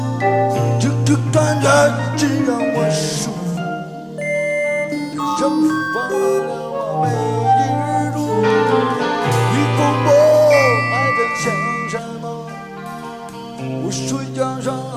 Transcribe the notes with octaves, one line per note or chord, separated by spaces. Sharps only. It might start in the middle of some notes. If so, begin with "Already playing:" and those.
G4 D5 G5 B6
C3
G#5
A#3
A#5
D#4
C#4
D#5
D3
C#2
F3
F5
D5 C7
D4
A5 C#6 D#6
D#4
C#6 G6
G4 C5 G#5
C#5
D#3
A4
A#3
G5
D4
C4
G#3 A4
B3 G#4
G4 G#4 B4
D6 B6 C#7 D7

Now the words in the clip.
这这感觉。江上